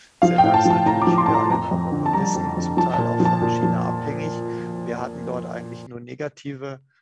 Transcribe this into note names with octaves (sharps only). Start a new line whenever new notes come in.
F3 F5
G5
A2
A5
F3 A5
A2 A#5
D6
F3
C6
A2 A5
A#5
F2 A#5
F2
D3
A5
G3 A#5
F2
F2
F3 A5
A#2 A5
F3
A5
A#2
F3